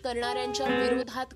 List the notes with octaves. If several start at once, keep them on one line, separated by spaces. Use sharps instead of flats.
G#4
B3 C4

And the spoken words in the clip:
करणाऱ्यांच्या विरोधात